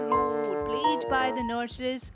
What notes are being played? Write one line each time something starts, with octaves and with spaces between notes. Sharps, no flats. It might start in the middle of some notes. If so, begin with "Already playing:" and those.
Already playing: D3
C6
E3 A#5
A#2
A2